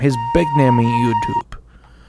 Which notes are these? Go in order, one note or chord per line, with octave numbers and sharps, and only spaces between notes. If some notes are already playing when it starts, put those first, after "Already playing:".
A#5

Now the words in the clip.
His big name in YouTube.